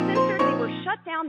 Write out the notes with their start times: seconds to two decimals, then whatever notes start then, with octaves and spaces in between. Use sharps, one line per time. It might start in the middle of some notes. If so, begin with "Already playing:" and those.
Already playing: A#2 F3 C4 D#4
0.15 C5 C6
0.39 A#2 F3 C4 D#4 C#5 C#6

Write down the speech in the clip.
censored, they were shut down,